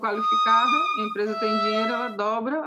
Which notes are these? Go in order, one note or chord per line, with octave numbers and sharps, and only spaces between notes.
D#6
E5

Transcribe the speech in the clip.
qualificada, a empresa tem dinheiro, ela dobra